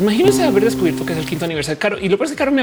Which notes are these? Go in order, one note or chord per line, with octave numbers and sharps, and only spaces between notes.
C3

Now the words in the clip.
Imagínense haber descubierto que es el quinto aniversario Caro y lo es que Caro me